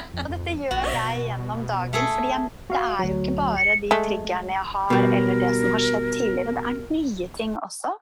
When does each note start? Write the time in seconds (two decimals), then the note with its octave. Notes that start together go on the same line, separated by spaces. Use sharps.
0.13 F2
0.29 F2
0.71 A#1 F#4
0.94 B2
1.93 A3 G#4 A4
2.70 F#4 F5
2.99 D2 F#3
3.57 C#7
3.91 G#3 A3
4.90 B2 G3 A#4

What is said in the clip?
Og dette gjør jeg gjennom dagen, for det er jo ikke bare de triggerne jeg har, eller det som har skjedd tidligere, det er nye ting også.